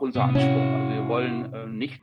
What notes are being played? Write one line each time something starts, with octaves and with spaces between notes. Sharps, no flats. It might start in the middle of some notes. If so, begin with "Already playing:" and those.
A2 C3 B3
C#4 E4 F#4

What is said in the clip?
unser Anspruch. Also wir wollen äh, nicht